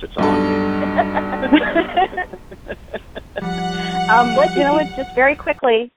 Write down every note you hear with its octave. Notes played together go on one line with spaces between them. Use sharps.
B1 G2 A4
F3 G3 F#5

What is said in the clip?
It's on. um, What you know what? Just very quickly.